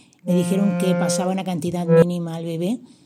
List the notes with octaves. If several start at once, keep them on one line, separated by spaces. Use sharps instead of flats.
F3
E3